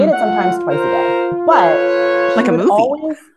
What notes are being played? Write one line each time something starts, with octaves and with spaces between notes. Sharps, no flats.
A3 F4 F#5
A#4 C5
A4 B4 C#5